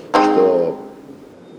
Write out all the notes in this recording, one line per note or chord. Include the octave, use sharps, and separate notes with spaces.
G#3 C4 D#4